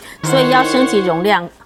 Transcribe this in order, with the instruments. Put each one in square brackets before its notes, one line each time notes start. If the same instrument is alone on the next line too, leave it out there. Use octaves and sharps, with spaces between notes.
[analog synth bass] D#3 [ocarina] E4 [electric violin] C5 F#5 [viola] C#5 C#6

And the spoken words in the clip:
所以要升级容量。